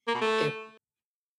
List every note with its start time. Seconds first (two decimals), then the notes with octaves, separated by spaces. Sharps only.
0.08 A#3
0.14 B2
0.21 A3